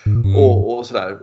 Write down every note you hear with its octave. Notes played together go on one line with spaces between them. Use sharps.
G#2
A#2
G2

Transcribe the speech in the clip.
Mm. Och, och sådär.